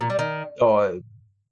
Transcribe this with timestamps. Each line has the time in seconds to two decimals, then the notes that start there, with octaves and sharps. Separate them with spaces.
0.01 A#2
0.10 G3
0.19 D#3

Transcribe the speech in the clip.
ja,